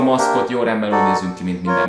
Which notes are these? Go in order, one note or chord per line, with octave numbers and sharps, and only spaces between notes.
A#3 D4 G4 A#4
D#4 F#4 A4 D5
F4 A#4 C#5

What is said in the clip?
maszkot, jó rendben úgy nézünk ki, mint minden